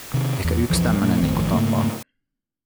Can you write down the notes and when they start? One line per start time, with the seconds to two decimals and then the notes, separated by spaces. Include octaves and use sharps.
0.14 C3 D#3
0.45 E2
0.70 B1 F2 E3 F3
1.02 A#2 A3
1.22 A1 D#3 F3 A3
1.53 G#2 C#3 A3 A#3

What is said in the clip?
ehkä yksi tämmöinen niin tapa